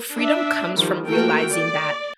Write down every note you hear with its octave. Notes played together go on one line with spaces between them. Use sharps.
D4 E5
D#3 F3 G3
A3 A#3 F#4 A4 A#4 G5
D5